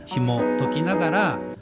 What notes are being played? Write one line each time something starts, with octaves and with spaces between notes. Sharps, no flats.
F#3
B3 D#4 G#4
F#3
B3 D#4 G#4
F#3